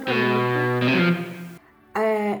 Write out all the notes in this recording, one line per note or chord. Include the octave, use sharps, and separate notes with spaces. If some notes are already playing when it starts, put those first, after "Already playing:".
B2
B2
C3
F#3
F3